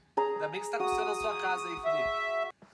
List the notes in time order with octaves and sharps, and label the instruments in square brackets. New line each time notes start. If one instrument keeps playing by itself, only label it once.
[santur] G#4 A#5
[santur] F#4 [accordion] D#6
[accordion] E5